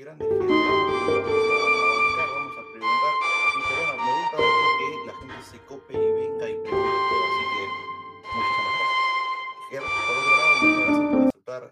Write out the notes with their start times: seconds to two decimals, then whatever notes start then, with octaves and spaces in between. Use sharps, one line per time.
0.20 A4
0.31 G4
0.40 F#4
0.50 D#4 C6
0.69 G4
0.89 G4 D6
1.08 A#4
1.27 A4 D6
2.83 C6
3.22 D6
3.62 D6
4.00 A#5
4.39 A#4 C6
5.94 A4
6.72 G4 C6
7.11 G4
8.28 C6
9.83 D6
10.62 D#4
10.88 D4
11.13 C4